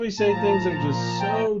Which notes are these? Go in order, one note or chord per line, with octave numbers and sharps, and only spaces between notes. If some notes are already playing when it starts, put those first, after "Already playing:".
A2 A5
F3 A#5
A5
A2 A#5
F3
A#2
F3
A#2 A5
G5
F3
D#5